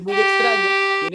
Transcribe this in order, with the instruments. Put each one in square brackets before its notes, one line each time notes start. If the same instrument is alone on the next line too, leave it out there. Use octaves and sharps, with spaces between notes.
[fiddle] G4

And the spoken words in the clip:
muy extraño. Y en